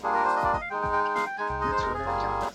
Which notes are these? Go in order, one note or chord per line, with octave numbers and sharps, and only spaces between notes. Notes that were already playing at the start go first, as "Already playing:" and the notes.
G3 A#3 D4 F4 G#4
A#4
C5
D#5
D5
D#5
F5
G#3 D#4 G5
G5
G5
G5
F5
G5
G#3 D#4 G#5
G5
D#5
C5
A#4
G#4
G3 A#3 F4